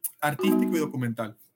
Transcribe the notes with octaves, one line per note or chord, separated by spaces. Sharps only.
G3 B3 D#4 F#4